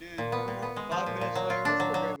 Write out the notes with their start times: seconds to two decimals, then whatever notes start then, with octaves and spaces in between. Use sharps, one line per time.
0.18 A#2
0.32 B3
0.48 A#2
0.62 B3
0.76 G#3
0.92 F3
1.06 A#2
1.21 A#2
1.35 F#3
1.50 F4
1.65 D4
1.80 F#3
1.94 F#3